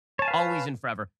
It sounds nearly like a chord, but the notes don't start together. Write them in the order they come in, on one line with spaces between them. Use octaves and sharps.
C#5 A5 G#5 F5 B4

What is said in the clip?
always and forever.